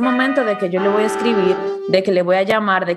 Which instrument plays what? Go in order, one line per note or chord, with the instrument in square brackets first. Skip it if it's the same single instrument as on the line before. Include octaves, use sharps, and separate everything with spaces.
[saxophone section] B3 D#5
[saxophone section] A2 G3 D4 [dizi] G4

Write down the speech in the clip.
momento de que yo le voy a escribir, de que le voy a llamar, de